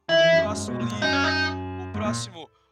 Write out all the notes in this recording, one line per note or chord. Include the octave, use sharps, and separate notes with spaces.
D#3 E4
E3
F#2
G#2
F#2
G#2
B2
A#2
G#2
F#2 D#4
C#4
D#4
G#2
A#2